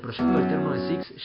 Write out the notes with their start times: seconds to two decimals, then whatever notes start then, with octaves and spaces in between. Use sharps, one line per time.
0.19 E2
0.28 F#3
0.37 F#2